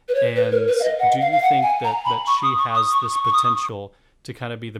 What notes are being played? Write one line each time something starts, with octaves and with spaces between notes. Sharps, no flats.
B4
C#5
B4
A#4
B4
F5
D#5
F#5
F5
F5
F#5
G#5
A#5
B5
C#6
D#6
C#6
D#6
C#6
C#6
C#6
D#6